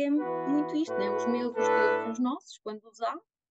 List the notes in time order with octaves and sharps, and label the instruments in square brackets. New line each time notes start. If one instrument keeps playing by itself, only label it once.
[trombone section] E3 B3 F#4 B4
A2 A3 F#4 B4
[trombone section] A2 A3 D4 A4 [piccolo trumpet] B4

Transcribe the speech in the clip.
é muito isto, né? Os meus, os teus e os nossos, quando os há.